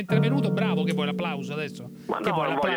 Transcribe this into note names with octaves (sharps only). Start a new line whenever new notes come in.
D3 F#3 A#3 B3 D#5 F6